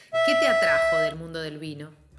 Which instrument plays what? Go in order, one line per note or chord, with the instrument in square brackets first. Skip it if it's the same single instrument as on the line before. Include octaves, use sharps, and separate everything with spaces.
[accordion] E5